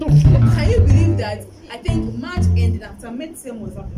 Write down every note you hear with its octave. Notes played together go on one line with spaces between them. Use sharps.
D3
C3
A#2
A2
A2
G2
F2
G2
A2
F2